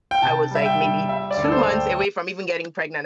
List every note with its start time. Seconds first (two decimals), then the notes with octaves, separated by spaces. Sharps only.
0.11 G5
0.22 C3 A5
0.51 G3 E5
0.66 G5
0.80 G3
1.09 G3 E5
1.31 D5
1.37 D2
1.44 A4
1.52 C5
1.66 D2
1.74 G5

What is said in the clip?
I was like maybe two months away from even getting pregnant.